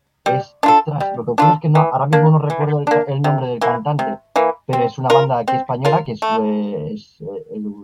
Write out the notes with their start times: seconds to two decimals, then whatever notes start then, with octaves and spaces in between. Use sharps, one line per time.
0.26 G3
0.63 D4 F4 A4
1.00 G3
1.38 D4 F4 A4
1.75 E3
2.13 A#3 D4
2.50 E3
2.87 A#3 D4
3.24 C3
3.61 E3 A#3
3.99 C3
4.36 E3 A#3
4.73 C4
5.10 F4 A#4
5.48 C4
5.85 F4 A#4
6.22 A3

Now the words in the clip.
es, ostras, lo que ocurre es que no, ahora mismo no recuerdo el, el nombre del cantante, pero es una banda aquí española que es, eh, es, eh, el